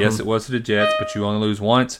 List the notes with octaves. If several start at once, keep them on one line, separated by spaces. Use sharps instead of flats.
D#5